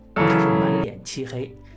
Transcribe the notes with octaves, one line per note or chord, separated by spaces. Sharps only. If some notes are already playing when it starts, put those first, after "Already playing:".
F#2 C#3 E3 A4